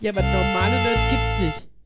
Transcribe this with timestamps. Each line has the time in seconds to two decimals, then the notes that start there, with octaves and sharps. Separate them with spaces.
0.19 C2 A4 F5
0.60 F#2
0.95 A1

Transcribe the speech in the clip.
Ja, aber normale Nerds gibt's nicht.